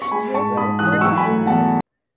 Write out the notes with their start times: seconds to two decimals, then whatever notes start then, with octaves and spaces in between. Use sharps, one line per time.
0.02 C#6
0.11 G#3 G#5 B5
0.34 G#2 A5 C#6
0.57 G#2 B5 D#6
0.79 E3 D#6 F#6
0.92 F#6
1.01 F#3 C#6 E6
1.17 G#5 B5
1.24 A3
1.47 E2 F#5 A5